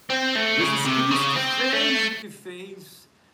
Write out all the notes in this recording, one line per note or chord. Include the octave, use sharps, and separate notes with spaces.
C4
A3
C#3
C3
C#3
C4
A3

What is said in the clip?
Jesus Cristo fez o que fez